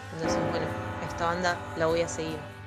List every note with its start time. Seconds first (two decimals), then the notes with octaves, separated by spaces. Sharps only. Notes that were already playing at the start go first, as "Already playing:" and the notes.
0.24 A1 E2 G2 E4 C5